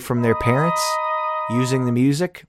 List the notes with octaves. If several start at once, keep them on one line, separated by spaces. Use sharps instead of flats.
D#5 A#5 B5 D#6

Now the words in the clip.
from their parents, using the music?